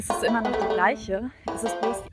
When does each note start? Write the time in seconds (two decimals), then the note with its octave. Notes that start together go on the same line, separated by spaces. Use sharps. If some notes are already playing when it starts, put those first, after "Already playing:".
0.10 F4
0.28 E4
0.45 B3
0.54 A3
0.62 G3
0.70 A3
1.48 E3
1.66 F3
1.83 G3